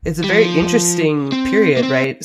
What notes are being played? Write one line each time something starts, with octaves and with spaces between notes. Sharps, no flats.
G3
F3
C4
A#3
C4